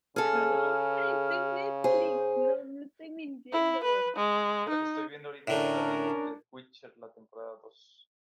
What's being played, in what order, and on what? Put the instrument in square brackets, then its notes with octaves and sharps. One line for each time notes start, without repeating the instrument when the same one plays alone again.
[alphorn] C#3 [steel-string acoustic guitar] G#4 A4 [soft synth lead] F6
[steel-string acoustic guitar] G#4 [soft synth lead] C5
[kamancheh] E4
B4
G#3
D#4
[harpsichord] A2 D3 [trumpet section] C#4 A#4 [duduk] D4